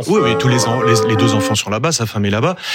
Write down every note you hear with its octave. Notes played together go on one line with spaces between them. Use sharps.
C#4 A4
C#4
C4 E4
C4
A4
B3
C4 C#4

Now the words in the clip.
Oui, sont- oui, tous les, voilà. en- les, les deux enfants sont là-bas, sa femme est là-bas.